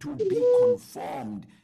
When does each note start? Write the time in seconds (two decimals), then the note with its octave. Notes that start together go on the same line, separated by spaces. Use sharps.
0.19 A4
0.24 G4
0.30 F#4
0.35 A#4
0.40 B4